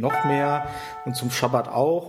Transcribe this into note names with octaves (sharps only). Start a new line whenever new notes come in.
A4 F#5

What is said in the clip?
noch mehr und zum Schabbat auch